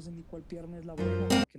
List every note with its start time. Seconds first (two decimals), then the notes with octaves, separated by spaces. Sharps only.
0.98 F#2 F4 C5
1.30 A#3 C4